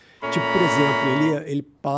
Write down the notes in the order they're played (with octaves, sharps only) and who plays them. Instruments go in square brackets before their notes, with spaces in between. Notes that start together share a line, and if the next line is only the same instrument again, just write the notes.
[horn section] A#2 A3 C#4 A#5 B5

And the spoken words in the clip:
Tipo, por exemplo, ele, ele